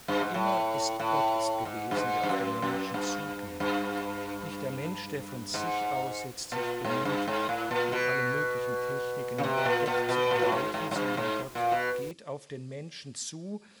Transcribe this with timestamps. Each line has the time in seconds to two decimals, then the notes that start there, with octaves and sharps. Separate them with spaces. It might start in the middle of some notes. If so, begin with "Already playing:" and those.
0.08 G2
0.21 G#2
0.34 A2
1.00 A2
1.65 G#2
1.91 G2
1.97 G#2
2.23 G2
2.29 F#2
2.62 F#2
2.94 G2
3.60 G2
5.54 G#2
6.52 A#2
6.85 G#2
7.05 G2
7.28 G#2
7.49 A2
7.71 A#2
7.92 B2
9.38 C#3
9.44 C3
9.58 B2
9.66 A#2
9.87 A#2
10.09 B2
10.31 A#2
10.42 A2
10.52 G#2
10.74 G#2
10.91 G#2
10.96 G2
11.17 G#2
11.55 A#2
11.72 B2